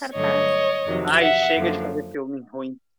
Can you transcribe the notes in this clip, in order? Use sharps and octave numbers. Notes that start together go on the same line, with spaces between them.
G2 D3 F#3 A3 C#5 D#5
F2 C3 D#3 F#3
E5 F#5
F#2 D3 F3 A#3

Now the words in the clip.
cartaz. Ai, chega de fazer filme ruim.